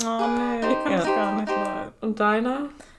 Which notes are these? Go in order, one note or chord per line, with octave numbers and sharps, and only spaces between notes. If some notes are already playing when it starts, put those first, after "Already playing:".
G#4 B4 D5
D#4 G4 C5
D#4 G4 C5
D#4 G4 C5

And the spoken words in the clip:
oh nee, ich kann Ja. das gar nicht leiden. Und deiner?